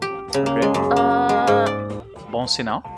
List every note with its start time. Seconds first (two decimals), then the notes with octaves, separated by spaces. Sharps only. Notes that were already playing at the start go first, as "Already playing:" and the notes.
0.02 G4
0.34 C#3
0.46 A#3
0.62 G#3
0.74 F#2
0.96 A#3
1.29 G#3
1.47 G#2
1.66 D5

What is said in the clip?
Ok. Ah, Bom sinal.